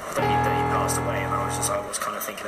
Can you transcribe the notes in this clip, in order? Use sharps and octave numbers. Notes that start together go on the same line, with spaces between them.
E1 G#4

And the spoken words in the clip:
that he that he passed away, and I was just I was kind of thinking